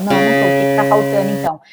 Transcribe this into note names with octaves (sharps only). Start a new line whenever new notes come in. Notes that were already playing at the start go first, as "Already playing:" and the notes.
C#3